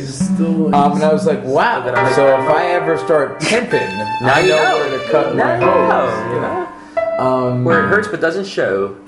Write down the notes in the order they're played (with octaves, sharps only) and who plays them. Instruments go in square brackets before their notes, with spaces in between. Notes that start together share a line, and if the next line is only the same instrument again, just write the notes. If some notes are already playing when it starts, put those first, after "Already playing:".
[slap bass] F#3 G3
[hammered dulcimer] G4 A#4 D5 E5
[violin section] A5 [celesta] G6
[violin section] E6 A6 C#7
D5
[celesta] E4 A#4 C#5
[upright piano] F#2 E4 C5 D#7
E5
G2 D#6 G6 G#6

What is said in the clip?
He's still. Um, and I was like, wow. gotta make So if money. I ever start pimping, Now I you know, know. where to cut Now my you hose. know, you know? Um, Where it hurts but doesn't show.